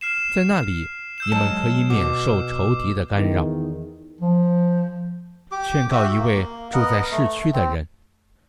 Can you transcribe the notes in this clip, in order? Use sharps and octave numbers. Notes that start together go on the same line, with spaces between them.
F6 C7 E7
E6 G6 E7
F#3 G#3 A5
B2 F#4 D6
E2 D#3
F3
G4 D6
F#4 G4 E5
A#3
B3 A#4 D#5 F#5
A3
C4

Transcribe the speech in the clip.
在那里你们可以免受仇敌的干扰。劝告一位住在市区的人：